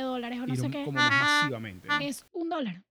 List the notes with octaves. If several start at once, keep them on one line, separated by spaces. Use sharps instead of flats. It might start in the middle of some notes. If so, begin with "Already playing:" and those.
D4
C#4
D4
D4